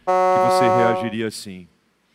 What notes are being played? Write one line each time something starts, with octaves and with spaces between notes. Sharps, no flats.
F#3